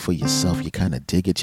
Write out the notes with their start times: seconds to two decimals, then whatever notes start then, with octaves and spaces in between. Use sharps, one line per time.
0.22 D3 C4